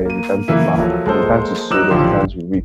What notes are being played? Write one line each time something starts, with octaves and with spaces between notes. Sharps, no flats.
A#3 D#7
E3 A#3 E4
F3 F#3 A4
G#3 A#3 A4 C5
F#3 D#4 D6 E6 F#6 E7
A1 D3 F3 G4 C6